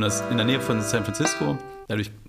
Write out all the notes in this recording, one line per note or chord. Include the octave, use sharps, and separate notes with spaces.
G2 G3 A3 E4 D#6 F6
G4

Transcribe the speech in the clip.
Das in der Nähe von San Francisco. Dadurch